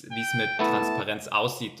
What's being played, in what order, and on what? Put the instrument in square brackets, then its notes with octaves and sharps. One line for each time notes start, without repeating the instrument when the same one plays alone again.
[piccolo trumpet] G5
[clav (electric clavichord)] A3 B3 E4 [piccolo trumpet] A5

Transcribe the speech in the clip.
es mit Transparenz aussieht.